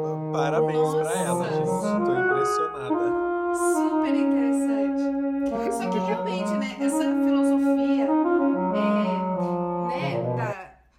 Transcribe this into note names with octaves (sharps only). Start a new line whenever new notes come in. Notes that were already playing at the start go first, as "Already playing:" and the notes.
Already playing: D#3
F#3
F3
D#3
F#3
G#3
F4
F#4
G#4
D#4
F4
F4
D#4
D#4
C#4
A#3
F#3
F#3
G#3
C#4
D#4
C#4
D#4
F4
C#4
F#3
G#3
F#3
F3
C#3
A#2
B2